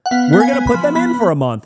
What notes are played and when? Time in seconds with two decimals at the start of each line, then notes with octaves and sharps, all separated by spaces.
0.06 F#5
0.11 B3 F5
0.33 B3
0.40 G#5
0.53 B3
0.67 B5
0.74 F3
0.95 B3 B5